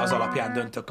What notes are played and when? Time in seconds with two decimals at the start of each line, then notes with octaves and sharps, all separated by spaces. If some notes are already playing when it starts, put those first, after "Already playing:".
Already playing: F#3
0.11 B5
0.15 B3 C6
0.38 B3